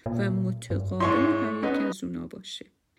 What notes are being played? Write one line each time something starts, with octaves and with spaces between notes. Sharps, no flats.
A#2
G2
G#2 E4 C#5 C6
B3 C#4 D#4